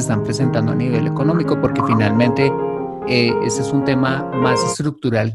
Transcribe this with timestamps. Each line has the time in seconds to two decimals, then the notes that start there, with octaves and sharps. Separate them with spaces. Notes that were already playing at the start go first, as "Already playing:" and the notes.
Already playing: C3 D#3 D#4
0.14 G#3
0.41 D#3
0.66 G#3
0.93 D#3
1.19 G#3
1.45 C#4
1.71 C#3
1.97 A#3
2.05 C5
2.15 A#4
2.24 C#3 G#4
2.41 A#4
2.50 F3
2.58 G#4
2.76 C4 G4
3.02 G#3 G#4
3.28 G#3 A#4
3.55 C#3
3.81 C#4
4.06 F3
4.32 G#3 C5
4.42 A#4
4.51 C5
4.59 F3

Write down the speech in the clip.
están presentando a nivel económico, porque finalmente eh, ese es un tema más estructural